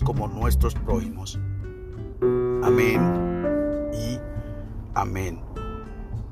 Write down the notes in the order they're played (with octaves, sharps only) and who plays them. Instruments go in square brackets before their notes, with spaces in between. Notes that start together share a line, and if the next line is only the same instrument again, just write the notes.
[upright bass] C#3 C#4
A#1 C4
C2 F#3
C#3
G1
A3 B3
[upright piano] B2
B2
F2
D4